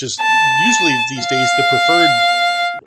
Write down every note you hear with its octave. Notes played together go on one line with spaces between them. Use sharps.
A5
F5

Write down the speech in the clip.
is usually these days the preferred,